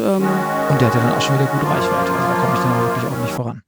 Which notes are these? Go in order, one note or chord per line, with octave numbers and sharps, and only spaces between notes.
D#3 G#3 C#4 F#4
F#2 F3 A#3 F4
D#2 D#3 F#3 C#4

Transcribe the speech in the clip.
Ähm, und der hat ja dann auch schon wieder gut Reichweite, also da komme ich dann auch wirklich ordentlich voran.